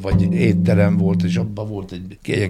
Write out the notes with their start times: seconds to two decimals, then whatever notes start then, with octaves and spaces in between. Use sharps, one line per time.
0.11 G2 F3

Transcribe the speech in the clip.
vagy étterem volt, és abban volt egy ilyen